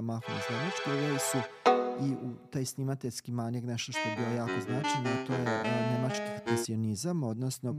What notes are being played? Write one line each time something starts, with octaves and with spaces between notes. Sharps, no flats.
G#4 B4 E5 G5 A5 C#6
G#3 B3 F#4
D#4
A2
F#2
G#2
D4
C3
E2
A2
A3
G#3
A#2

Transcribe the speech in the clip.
mahom iz Nemačke, uveli su i u taj snimateljski manjer nešto što je bio jako značajno, a to je uh, nemački ekspresionizam, odnosno mm.